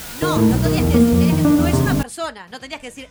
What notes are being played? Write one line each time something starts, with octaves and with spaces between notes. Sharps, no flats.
D#3
A2
B1
D#3
E2
A#3
F2
D#3
D4
E2
C3
G1